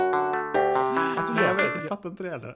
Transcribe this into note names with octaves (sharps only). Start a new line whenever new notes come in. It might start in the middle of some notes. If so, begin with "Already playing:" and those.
Already playing: F#2 F#4
D3
A3
D2 G4
C3
E3
E3
A3
D4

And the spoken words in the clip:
Alltså, Nej, jag, jag, vet, tyck- jag fattar inte det heller.